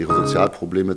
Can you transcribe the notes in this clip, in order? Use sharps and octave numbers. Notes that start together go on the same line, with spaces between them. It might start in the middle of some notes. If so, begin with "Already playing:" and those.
C#3 G#3 D#4 D#6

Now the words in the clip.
ihre Sozialprobleme